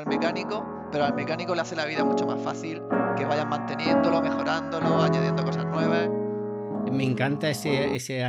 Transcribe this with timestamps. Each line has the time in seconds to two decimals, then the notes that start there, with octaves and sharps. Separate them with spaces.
0.06 E1 E2 D#3 A#3
1.01 B1 A#2 F#3 B3
1.95 A#2 F#3 C#4 E4 G#4
2.90 A#1 A#2 F#3 A#3
3.85 F#2 D#3 A#3 C#4 E4
4.81 F#2 E3 G#3 B3 F#4
5.75 A#2 G#3 D#4
6.70 A#1 G#2 D#3
7.65 E1 D#2 C#3 G#3